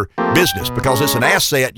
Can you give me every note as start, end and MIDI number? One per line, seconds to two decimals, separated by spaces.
0.18 0.43 53
0.18 0.43 57
0.18 0.43 58
0.18 0.43 60
0.18 0.43 67
0.45 0.60 79
0.60 0.82 47
0.85 1.19 56
0.85 1.19 61
0.85 1.19 82
1.23 1.37 56
1.23 1.37 70
1.23 1.37 71
1.23 1.37 77
1.23 1.37 84